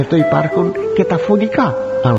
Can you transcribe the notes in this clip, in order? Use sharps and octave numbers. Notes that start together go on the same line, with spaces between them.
E5
G4
G4
A4
B4
C5